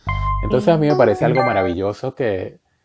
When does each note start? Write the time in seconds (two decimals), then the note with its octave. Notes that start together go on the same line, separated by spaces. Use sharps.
0.07 G1 C6
0.50 G#3
0.90 F#4
1.21 D#3
1.35 D5 G5 C7